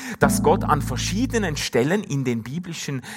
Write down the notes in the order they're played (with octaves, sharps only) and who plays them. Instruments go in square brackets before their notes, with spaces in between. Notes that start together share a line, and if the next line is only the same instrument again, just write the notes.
[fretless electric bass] A1 G3 A3 B3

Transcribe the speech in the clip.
dass Gott an verschiedenen Stellen in den biblischen